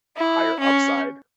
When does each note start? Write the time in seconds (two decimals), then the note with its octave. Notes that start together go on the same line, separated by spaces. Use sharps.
0.17 E4
0.60 C#4